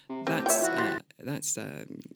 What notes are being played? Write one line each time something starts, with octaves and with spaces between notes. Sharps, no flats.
C3
A2 C4 G4
A2 F4 C#5 E5 G5
E3 E4 F#4
G4 C6 A6